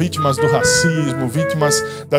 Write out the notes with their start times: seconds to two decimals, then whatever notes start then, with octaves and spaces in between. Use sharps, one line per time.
0.17 D#6
0.37 A#4
0.59 B4
0.95 E4
1.37 C#5
1.60 A4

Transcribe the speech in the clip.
vítimas do racismo, vítimas da